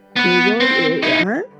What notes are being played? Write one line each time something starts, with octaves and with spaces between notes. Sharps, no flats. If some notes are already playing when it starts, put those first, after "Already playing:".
B3 B4
C4
D#4 E4